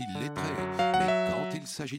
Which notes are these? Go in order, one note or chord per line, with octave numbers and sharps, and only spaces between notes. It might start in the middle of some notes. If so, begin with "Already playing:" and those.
Already playing: F#5
D3
F#2
F#3
F#3 F5
F#5
F#3
E5